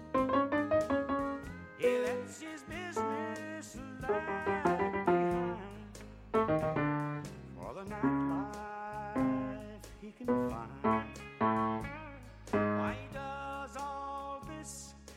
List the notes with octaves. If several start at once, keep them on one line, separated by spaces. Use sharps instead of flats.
C4 C5
C5
C#4 C#5
D4 D5
D#4 D#5
C#4 C#5
C#4 C#5
B3 B4
A3 A4
G#3 G#4
G3 G4
G3 G4
F3 F4
G3 G4
G3 G4
F3 F4
A3 A4
D#3 D#4
D#3 D#4
D3 D4
C#3 C#4
C3 C4
B2 B3
A2 A3
A2 A3
G#2 G#3